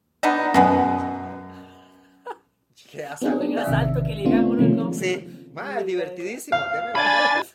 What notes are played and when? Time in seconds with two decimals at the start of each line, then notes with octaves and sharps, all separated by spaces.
0.23 B3 D4 D#4
0.54 F#2 B2 G#3 B3
3.22 B3 C4 D4 D#4 G#4
3.41 D4
3.66 A1 C3 D#3 E5
4.25 C#3 A3 B3 C4 D4 F4
4.59 C3 D#3 F3 G#3 A3 C#4
6.52 F5
6.95 D4 G#5 B5 A6